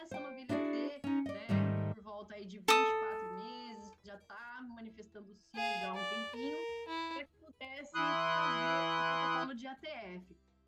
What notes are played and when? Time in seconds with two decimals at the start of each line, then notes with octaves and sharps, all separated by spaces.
0.11 C5 G5
0.49 D4 E4 F#4 G#4 D5
1.04 C#4 D#4
1.26 D5 D#5
1.49 G#2 D#3 G3 A3
2.68 A4 D#6
5.56 G#4 F5
5.95 D5
6.35 A#4
6.88 E4
7.95 E3 E4 C6 D#6 F#6